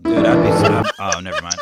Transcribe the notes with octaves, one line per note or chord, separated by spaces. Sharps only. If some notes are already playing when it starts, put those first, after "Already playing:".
E4
A1 D4
E3 E4
A4
G#2
G#4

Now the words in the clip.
Dude, I'd be. I'm, oh, never mind.